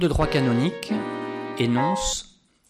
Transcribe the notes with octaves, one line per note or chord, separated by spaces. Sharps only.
B3 G4 A#4 C#5
A#2 B3 D4 D#4 G4 D5
C5 G#5 A#5 C6 B6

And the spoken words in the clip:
de droit canonique énonce